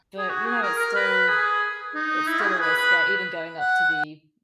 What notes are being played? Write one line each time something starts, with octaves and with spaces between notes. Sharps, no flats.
G#4
F#4
G#4
A#4
A#4
B4
G#4
D#4
E4
G#4
B4
B4
F#5